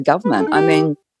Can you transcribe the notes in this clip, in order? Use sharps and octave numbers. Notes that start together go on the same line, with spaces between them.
B4
F4
A4
D#4
G4